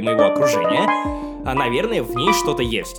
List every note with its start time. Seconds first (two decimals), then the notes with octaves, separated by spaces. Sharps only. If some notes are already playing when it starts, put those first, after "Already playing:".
0.07 D#5
0.19 D4 D5
0.36 D4
0.42 D5
0.53 B4
0.64 D#5
0.71 D4
0.77 B5
0.87 D4 G#5 C6
1.05 D4
1.22 D4
1.40 D4
1.57 F4 B5 D6
1.74 F4
1.92 F4
2.09 F4
2.16 D#6
2.27 F4 B5 D6
2.45 F4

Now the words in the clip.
моего окружения, а, наверное, в ней что-то есть.